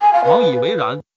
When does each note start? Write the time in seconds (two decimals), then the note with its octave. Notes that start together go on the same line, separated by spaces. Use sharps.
0.02 G#5
0.13 F5
0.25 B4